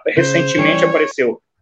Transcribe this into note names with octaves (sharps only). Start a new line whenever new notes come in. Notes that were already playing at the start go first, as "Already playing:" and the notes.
C#3 C5
E3 G3 C#4 C#5